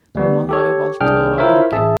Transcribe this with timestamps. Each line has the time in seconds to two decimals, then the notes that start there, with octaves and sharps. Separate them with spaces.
0.15 D2 G3 B3
0.49 G4 A4 C#5
1.01 C2 D4 G#4 G5 F6
1.38 E4 F4 A#4 C5 C#5 E5
1.72 A1 G#4 E5 A5